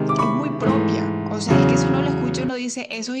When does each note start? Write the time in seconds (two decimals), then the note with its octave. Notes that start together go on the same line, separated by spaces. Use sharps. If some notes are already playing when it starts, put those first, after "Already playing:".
Already playing: C3 D#3 G#3
0.09 D6
0.19 B5 C#6
0.62 G#2 E3 A3
1.48 E2 C#3 F#3